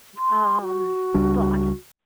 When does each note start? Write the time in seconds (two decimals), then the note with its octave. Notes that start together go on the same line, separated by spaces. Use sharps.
0.17 C6
0.62 F#4
1.14 C#2 G3 D4